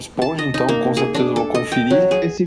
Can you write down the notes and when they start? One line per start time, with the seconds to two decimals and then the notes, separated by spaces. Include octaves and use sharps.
0.22 A5
0.39 D#5
0.54 D#4
0.69 A#3
0.97 G#4
1.15 D4
1.36 A4
1.55 D#5
1.72 G5
1.91 F#3
2.11 G#4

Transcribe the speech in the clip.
Esponja, então com certeza vou conferir. Esse